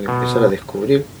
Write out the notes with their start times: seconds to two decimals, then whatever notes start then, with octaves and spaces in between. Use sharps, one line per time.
0.08 B2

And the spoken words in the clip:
que empezar a descubrir,